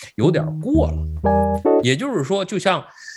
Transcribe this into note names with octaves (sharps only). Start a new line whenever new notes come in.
D#3
D#2
E2 G3 A#4 D5 G#5
D4 E4 F#4 A4 C#5 D#5